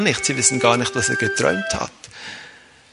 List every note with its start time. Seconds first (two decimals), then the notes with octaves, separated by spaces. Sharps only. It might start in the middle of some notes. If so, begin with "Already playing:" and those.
0.18 G4 C#7
0.95 G6
1.46 E5 G6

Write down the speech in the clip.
nicht, sie wissen gar nicht, was er geträumt hat.